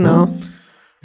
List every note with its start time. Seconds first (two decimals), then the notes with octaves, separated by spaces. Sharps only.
0.04 G3
0.07 F3
0.11 A#3
0.15 C4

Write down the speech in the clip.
Genau.